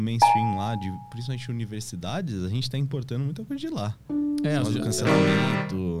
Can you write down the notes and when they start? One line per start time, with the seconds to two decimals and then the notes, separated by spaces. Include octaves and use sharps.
0.22 G#5 A#5
4.09 D4
4.78 A3 F#4
5.05 C3 D#3 G3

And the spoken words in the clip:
mainstream lá, de, principalmente universidades, a gente tá importando muita coisa de lá. É, Mas as- o cancelamento,